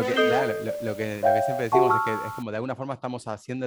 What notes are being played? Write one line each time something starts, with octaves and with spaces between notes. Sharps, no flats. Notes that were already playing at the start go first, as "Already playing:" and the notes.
A4 D#5 D#6 G6 C7 G7
D5
C#5 E5 F5 G5 G6
F#4 G4 E5 F#5 A5 C#6
A5 C#6 E6 F6